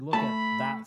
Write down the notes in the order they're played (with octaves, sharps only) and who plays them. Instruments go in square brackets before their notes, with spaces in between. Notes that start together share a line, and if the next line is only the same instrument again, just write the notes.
[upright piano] A3 [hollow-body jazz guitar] A5 [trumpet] B5